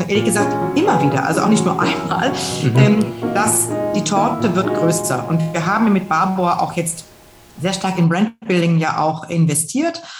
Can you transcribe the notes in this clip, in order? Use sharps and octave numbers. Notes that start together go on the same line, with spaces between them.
A#2
G#3 C#4
F#3
C#4 G#4 B4
C#3
E3 G#3 C#4
F#3
C#4 E4 A#4
F#2
C#3 F#3 C#4 F#4
B2
A#3 E4 B4
A#2
A#3 D#4 F#4
A#2
G#3 D#4
D#3
A#3 E4
A#2
G#3 D#4 F#4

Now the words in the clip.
Und ehrlich gesagt, immer wieder, also auch nicht nur einmal, mhm. ähm, dass die Torte wird größer. Und wir haben mit Barbour auch jetzt sehr stark in Brandbuilding ja auch investiert.